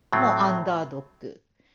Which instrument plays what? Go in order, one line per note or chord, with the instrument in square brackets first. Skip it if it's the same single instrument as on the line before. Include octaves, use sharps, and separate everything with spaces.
[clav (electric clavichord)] A2 F#3 A3 C4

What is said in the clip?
もうアンダードッグ。